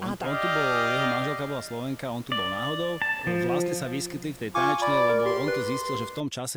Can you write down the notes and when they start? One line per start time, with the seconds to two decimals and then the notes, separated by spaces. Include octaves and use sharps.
0.25 G4 D5 D#5 F5
2.32 D5
3.02 A5
3.27 F3
4.55 F4 G#5 C#6 D6
4.82 D5 B5
5.09 A#4
5.26 G4 C6
5.48 B4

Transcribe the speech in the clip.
Aha, On, tak. on tu bol, jeho manželka bola Slovenka, on tu bol náhodou. E, Vlastne sa vyskytli v tej tanečnej, lebo on to zistil, že v tom čase,